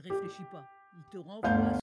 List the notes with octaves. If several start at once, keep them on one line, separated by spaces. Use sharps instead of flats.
G4
G1 D2 F5 G6